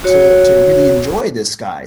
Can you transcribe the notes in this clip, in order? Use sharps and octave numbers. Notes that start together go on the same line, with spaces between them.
F#4 C#5